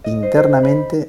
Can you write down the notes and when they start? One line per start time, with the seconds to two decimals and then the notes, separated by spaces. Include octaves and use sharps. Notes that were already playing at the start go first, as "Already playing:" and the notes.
0.04 D#5
0.23 C5
0.36 C5
0.63 B5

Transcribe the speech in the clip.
internamente